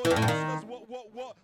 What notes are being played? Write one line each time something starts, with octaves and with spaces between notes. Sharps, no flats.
E3
F2
A2
G2
D#3